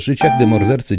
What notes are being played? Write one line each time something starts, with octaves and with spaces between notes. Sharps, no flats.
A3 G5
D#4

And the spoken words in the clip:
życia, gdy mordercy